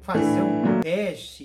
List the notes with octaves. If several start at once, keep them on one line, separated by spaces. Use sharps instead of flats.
A2 E3 A3 D4
A#2 F#3 A3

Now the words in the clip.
fazer um teste